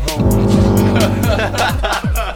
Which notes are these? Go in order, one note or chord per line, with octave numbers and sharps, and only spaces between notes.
G1 A2